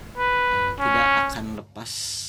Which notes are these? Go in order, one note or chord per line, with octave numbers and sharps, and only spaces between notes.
B4
C#4